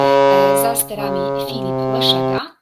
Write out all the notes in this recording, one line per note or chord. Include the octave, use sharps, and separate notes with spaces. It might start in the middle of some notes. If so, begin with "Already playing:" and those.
Already playing: C#3
C#3
C3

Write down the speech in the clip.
E, za sterami Filip Łeszega.